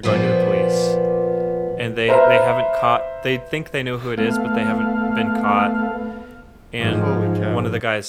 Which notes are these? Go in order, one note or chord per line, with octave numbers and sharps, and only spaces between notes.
A#2 F3 A#3 B3
B4 C5 E5 A#5 F6
A3 B3 F5
G#2 F3